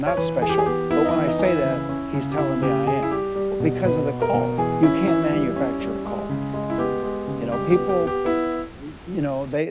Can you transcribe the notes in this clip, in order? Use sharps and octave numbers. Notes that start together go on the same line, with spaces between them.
C#5
E3 B4
E3 G#4
G4
G#4
B3 G4
B3 E4
D#4
E4
E3
D#4
E3
E4
C#3
C#4
C#3
G4
C#3 E4
C#3 G4
C#3 G#4
E4
G3 G4
G3
B2
B2 B4
B3
A#4
B2
E3 G#4
C#4 E4
E3 E4
G3
C#4
G3
G#3
C#3
G#3
E4
B3 G4
G#3
C#3
G3 G4
G4
B3
G4
B3
G4
B3 E4